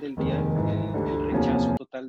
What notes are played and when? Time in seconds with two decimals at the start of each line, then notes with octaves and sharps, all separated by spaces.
0.17 F1 D#2 D#3 G#3 C4
0.55 G#1 G#2 E3
0.94 D2 D3 G3
1.32 E2 C3 F3 A#3 C#4